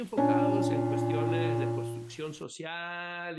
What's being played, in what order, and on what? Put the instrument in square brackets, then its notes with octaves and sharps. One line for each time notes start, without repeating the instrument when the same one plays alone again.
[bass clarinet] A#2 [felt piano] C#4 D4